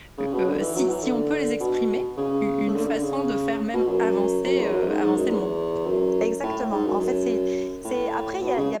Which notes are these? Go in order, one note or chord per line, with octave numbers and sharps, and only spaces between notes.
C#3
B2
D3
E3
F#3
E3
D3
B2
C#3
D3
D3
C#3
B2
F#2
F#2
E2
F#2
G#2
G#2
F#2
E2
F#2
A2
G#2
F#2
F#2
A2
B2
C#3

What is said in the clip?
euh, si si on peut les exprimer, une mhm. façon de faire même avancer avancer le monde. Exactement. En fait, c'est c'est après il y a, y a,